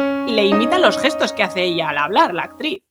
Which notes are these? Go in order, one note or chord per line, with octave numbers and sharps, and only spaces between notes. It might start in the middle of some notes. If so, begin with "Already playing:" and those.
Already playing: C#4 C#5
D#4 D#5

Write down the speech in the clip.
Le imitan los gestos que hace ella al hablar, la actriz.